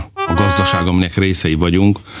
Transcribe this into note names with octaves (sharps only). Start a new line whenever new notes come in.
G4
E4
C#4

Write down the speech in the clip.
a gazdaság, aminek részei vagyunk,